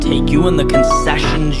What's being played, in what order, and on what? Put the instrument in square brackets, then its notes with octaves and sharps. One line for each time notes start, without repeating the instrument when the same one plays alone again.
[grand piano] E5
C#6
F#1
E1